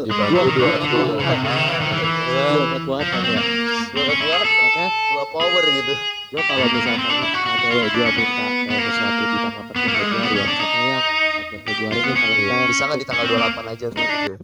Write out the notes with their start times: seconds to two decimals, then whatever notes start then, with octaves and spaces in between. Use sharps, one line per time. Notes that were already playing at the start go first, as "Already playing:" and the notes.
0.11 G#3
0.23 G3
0.35 F#3
0.47 D#3
0.59 D3
0.84 D3
1.19 C#3
1.32 C3
1.44 C#3
1.56 D#3
1.68 E3
1.80 D#3
1.92 E3
2.04 E3
3.01 F3
3.12 F#3
3.24 C4
3.37 A#3
3.97 C4
4.09 C#4
4.20 E4
4.32 G#4
4.45 A4
5.41 G#4
6.38 G4
6.49 E4
6.57 A3
6.62 A#3
6.74 A#3
6.86 B3
6.98 C4
7.09 D4
7.22 E4
7.34 F#4
7.46 F#4
7.59 F#4
7.71 F4
7.83 E4
7.94 D4
8.06 C#4
8.18 B3
8.70 B3
8.78 A#3
9.76 B3
9.88 A#3
9.94 A3
9.99 G#3
10.11 G3
10.23 B3
10.35 C#4
10.47 D4
10.59 D#4
11.68 G4
11.92 F4
12.04 B3
12.16 C#4
13.12 C#4
13.24 C4
13.37 A#3
13.97 D#4
14.09 D4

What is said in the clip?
Dibantu dua kekuatan. Tuhan ya kan? dua kekuatan ya. Dua kekuatan. Makanya dua power gitu. Gue kalau misalkan ah, cewek gue minta kayak sesuatu di tanggal 14 Februari ya misalkan yang 14 Februari nih Iya, Valentine. bisa nggak di tanggal 28 aja ntar gitu ya?